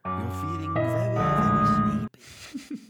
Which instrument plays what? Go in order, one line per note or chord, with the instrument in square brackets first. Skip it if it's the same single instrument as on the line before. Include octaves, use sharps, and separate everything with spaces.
[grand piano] F#2 [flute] D6
[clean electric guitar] A#2 E5 [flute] E4 [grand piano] D#5
[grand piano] A#1 D3 [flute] D#6
[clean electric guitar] D#2 A2 G#3